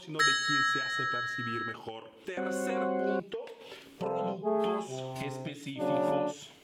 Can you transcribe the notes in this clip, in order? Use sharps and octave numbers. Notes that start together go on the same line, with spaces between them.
E6 G#6 A#6
G3 C4 F#4 C5 C#5 F#5
C3 F3 G3 F4 A4
A3 G#4
C3
C#3 F#3 A#3 C#4 D4